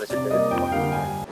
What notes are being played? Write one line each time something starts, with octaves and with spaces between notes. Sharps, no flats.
C3 D5
G3 A#3 D#5
F2 G5
G5
D3 G3 A#3 F5
G2 G#5